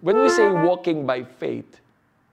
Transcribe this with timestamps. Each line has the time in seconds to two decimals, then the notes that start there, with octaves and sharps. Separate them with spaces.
0.09 A4
0.23 F4
0.38 D4
0.53 D4